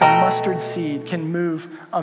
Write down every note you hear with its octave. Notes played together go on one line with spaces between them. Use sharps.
B2 A3 F#4 D#5 G5 A#5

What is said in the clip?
a mustard seed, can move a